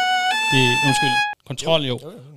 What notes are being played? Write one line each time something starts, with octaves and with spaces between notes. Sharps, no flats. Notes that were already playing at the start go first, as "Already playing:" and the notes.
Already playing: F#5
A5
G#5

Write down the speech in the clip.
det, undskyld, kontrol jo, jo, jo, jo.